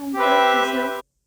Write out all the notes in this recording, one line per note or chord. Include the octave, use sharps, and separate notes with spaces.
C4 G4 B4 E5